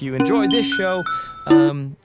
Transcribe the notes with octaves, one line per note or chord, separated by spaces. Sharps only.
C#4
G7
F#6
E6
E4